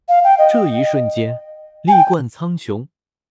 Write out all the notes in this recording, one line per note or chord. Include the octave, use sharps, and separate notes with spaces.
F5
G5
D#5
G#5
G5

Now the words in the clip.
这一瞬间，力贯苍穹，